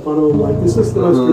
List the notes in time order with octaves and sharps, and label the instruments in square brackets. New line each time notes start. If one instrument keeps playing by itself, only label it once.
[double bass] A#1 F#2 [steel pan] D3 G#3